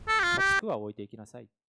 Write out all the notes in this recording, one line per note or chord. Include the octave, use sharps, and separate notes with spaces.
A4
G4
F4
G4